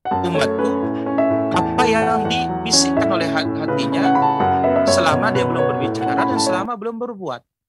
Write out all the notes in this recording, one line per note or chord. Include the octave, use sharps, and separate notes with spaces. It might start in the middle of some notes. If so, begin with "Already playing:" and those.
F#5
F#2 A5
A3 C#5
C#4 B4
A2
C#4
E5
A2
E2 A5
A3 A5
E2 F#5
E2 F#5
F#3
C#4
A2 E5
C#4
A2
C#3 B4
C#4
F#5
C#3 B5
A5
F#2 F#5
B3 E5
E5
F#2 C#5
B2 C#5
B2 B4
B4
B3 C#5
A2
F#5
C#4
B5
A2
A5
C#5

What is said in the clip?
umatku apa yang dibisikkan oleh hatinya selama dia belum berbicara dan selama belum berbuat.